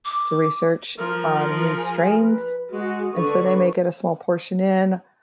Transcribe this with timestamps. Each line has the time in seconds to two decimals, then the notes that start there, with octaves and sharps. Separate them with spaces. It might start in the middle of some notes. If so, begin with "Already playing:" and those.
0.05 D6
0.98 F3 A#4
1.77 G#4 G#5
2.20 B4
2.70 G#3 F#4 G#4
3.14 D3 D4 B4 C#6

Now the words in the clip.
to research on new strains. And so they may get a small portion in.